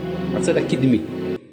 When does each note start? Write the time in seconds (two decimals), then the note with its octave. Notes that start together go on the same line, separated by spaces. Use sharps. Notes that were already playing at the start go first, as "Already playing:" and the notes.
Already playing: D#2 C#3 E3 F#3 C4 F#4
0.98 F#2 D#3 F#3 A3 C4 F#4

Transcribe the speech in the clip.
הצד הקדמי.